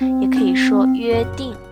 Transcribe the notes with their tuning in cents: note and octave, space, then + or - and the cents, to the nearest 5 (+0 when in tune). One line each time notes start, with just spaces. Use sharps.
C4 -10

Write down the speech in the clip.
也可以说约定